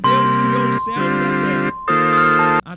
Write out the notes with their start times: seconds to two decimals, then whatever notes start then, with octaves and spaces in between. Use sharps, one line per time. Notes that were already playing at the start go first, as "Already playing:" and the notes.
0.04 C3 G3 A#3 C6
0.96 D3 G3 C4 F4
1.88 D#3 A#3 F4 A4 C5 D#6
2.13 D#6
2.17 F6
2.39 A5